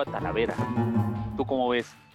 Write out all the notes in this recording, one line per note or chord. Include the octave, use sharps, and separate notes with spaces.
E3
D#3
B2
A#2
G#2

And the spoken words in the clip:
a Talavera. ¿Tú cómo ves?